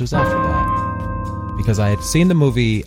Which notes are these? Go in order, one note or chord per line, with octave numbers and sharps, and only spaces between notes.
E2 G#2 F3 G3 C#4 D#4 C5